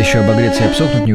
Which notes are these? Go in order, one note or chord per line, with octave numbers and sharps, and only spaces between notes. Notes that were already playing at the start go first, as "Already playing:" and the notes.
Already playing: C#4
E4
D4